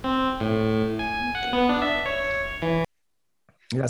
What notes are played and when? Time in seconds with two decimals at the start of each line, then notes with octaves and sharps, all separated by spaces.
0.04 C4
0.40 A2
0.99 G#5
1.35 F#5
1.53 B3
1.69 D4
1.82 E5
2.06 C#5
2.62 E3